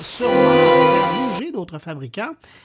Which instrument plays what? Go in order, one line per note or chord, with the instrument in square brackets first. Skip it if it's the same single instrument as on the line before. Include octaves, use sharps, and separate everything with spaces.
[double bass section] D#3 C4 [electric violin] F4 [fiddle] G4 B5 [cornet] B4